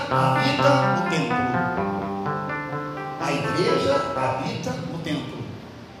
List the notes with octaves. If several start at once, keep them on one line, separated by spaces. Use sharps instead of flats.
C3
D4
C3
G3
F4
B3
F3
G2
G2
D3
D4
D3
G4
E3
A3
E4
E4
C3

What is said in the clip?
habita no templo. A igreja habita no templo.